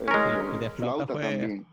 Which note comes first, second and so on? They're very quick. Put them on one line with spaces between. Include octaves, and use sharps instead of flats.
C#4 A#4 G#3